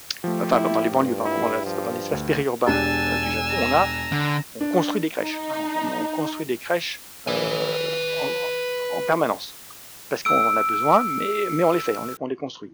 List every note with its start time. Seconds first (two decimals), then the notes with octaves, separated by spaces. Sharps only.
0.24 F3 A3 G4
0.53 E4
0.92 G2
1.26 E4
1.66 F3
2.12 D2
2.67 E1 D4 G4 G#5 A5 E6
3.50 A#5
4.12 D3
4.61 D4
5.20 D#4
7.27 B4 G#5
10.25 E6 D7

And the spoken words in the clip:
enfin dans les banlieues, pardon, dans l'espace périurbain euh, du Japon, on a on construit des crèches. Hein, on, construit des crèches euh, en, en, permanence parce qu'on en a besoin, mais mais on les fait, on les, on les construit.